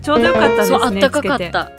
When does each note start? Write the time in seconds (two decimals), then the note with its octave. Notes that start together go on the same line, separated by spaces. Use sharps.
0.16 A#3
0.25 C5
0.35 A3
0.44 A#4